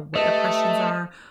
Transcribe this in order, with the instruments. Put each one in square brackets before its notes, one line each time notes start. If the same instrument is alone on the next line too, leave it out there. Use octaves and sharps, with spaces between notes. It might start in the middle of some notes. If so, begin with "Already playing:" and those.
[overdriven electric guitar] A3 [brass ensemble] G4 B4 E5 [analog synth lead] D#5 [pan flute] A5